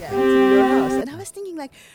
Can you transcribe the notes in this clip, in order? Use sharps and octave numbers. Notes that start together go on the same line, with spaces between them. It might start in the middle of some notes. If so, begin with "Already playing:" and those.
C4 G4